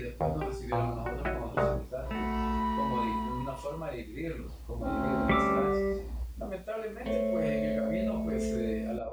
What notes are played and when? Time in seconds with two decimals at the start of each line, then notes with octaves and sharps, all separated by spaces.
0.21 D#2
0.41 G4
0.72 A#2
1.06 F#4
1.25 E4 F#4 C#5 D#5
1.57 C2 F#3 G#3 F#4 A#5
2.11 A3 F#4 B5
4.81 D2 C4 C#4
5.29 G3 D6 E6
7.06 A3 A#4 C5 C#5
8.30 A4 C5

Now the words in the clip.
después nos recibieron a nosotros con otros sindicatos, como una forma de dividirlos, como divide y vencerás. Lamentablemente, pues en el camino, pues eh, a la